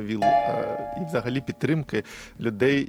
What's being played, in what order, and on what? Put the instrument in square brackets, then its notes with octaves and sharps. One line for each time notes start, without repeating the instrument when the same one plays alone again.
[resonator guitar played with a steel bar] D5 F5 G#5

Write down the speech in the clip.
ВІЛ і взагалі підтримки людей,